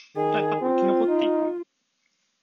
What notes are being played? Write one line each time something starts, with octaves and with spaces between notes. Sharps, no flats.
D#3 G#4
C4 F4
D#4